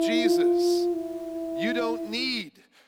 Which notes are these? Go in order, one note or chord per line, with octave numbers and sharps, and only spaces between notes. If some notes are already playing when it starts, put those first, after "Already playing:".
Already playing: E4
F4
E4